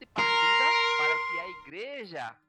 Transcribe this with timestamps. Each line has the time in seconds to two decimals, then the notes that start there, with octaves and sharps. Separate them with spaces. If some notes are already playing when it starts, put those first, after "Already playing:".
0.19 A#4 C6